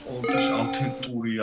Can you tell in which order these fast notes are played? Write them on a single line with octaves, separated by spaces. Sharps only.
A#4 C#4 C5 G5